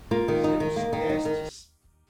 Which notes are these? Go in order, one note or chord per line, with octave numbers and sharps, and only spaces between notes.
A#3 F4
D#3
D#4
D#3
A#3
D#3
D#4
D#3